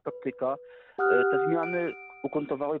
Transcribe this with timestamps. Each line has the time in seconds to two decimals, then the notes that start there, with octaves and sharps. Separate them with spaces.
0.06 B4
0.98 G4 F#5 D#6 F6 F#6
1.63 D7